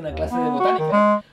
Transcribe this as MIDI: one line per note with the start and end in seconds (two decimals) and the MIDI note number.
0.07 0.30 39
0.31 0.57 59
0.60 0.76 66
0.79 0.90 51
0.92 1.15 56